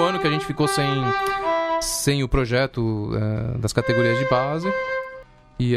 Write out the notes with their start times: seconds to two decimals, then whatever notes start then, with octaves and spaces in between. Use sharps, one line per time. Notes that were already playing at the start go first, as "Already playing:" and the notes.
Already playing: G4
0.64 G4
1.03 G4
1.44 E4
3.83 C5
4.64 C5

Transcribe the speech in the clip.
ano que a gente ficou sem, sem o projeto é, das categorias de base. E